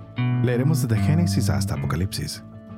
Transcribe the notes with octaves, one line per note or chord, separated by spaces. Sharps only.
B2
G2
C#2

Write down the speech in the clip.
leeremos desde Génesis hasta Apocalipsis,